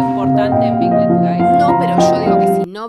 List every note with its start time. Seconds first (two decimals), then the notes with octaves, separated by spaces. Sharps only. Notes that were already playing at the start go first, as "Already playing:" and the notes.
Already playing: C3 F5 A#5
0.23 C3 F5
0.34 D#5
0.43 F5
0.51 A#2 D#5 G5
0.71 F5
0.80 F3
0.91 D#5
1.10 F3 F5
1.39 F3 F5
1.68 F3 F5 A#5
1.98 F3 D#5 G5
2.26 G3 F5